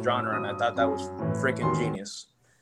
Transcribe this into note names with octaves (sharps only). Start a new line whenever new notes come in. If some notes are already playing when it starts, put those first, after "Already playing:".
Already playing: A2 F#3
E6
G2 F#3 D#6
F#2 F#3
A2 E3
E2 D#3 F#3 C6